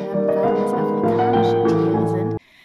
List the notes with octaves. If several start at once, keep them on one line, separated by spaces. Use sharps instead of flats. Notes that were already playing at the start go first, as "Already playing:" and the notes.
Already playing: D#3 G3 A#3
D#3 G3 A#3 D5
D#5
D#3 G#3 B3 F5
D#3 G#3 B3
A2 F3 A#3 F5
F#5
A2 F3 A#3 G5
A2 E3 A3
A2 E3 A3 G#5